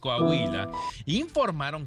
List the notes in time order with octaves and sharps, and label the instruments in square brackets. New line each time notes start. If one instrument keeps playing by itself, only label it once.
[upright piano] E3 B3 E4 [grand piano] D6
[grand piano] B5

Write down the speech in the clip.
Coahuila, informaron